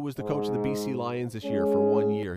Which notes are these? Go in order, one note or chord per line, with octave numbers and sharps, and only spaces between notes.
G#2
G#3 C#4 G#4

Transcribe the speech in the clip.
was the coach of the BC Lions this year for one year?